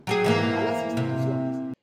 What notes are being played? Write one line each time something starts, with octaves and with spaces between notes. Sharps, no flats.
F#3 G4 G#4
G#2 E3 A#3
C3